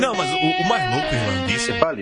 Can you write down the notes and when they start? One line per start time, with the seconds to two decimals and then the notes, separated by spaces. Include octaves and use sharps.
0.14 F#4
1.02 D#4
1.15 A#3
1.25 C4
1.47 A#3